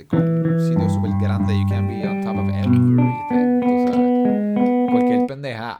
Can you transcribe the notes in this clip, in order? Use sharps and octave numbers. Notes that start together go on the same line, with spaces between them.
E3
E3
G2
G2
G2
G3
G3
G2
B2
D4
B3
B3
B3
G#3
B3
B3